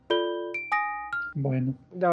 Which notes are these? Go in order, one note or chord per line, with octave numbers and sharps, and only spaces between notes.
F4 A4 D5 B5 G6 G7
D7
G#5 D#6 A#6 D7
F6